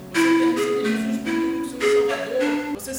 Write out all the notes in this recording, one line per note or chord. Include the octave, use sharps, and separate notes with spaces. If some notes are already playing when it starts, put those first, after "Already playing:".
E4
G#4
A3
E4
G#4
C#5
D4